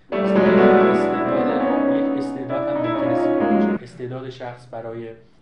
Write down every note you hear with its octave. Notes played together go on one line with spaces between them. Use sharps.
G3 A3
G3
F#3 G#3
G3 A3
A3 B3
A3 B3
D4 E4
D4 E4
C4 D4
B3 C#4
A#3 C4
B3 C#4
C#4 D#4
D4 E4
D#4
D4 E4
C#4 D#4
D#4 F4
C#4 D#4
G#3 A#3
F#3 G#3